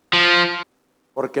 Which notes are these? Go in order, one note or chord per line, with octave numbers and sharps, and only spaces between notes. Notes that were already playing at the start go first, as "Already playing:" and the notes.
F3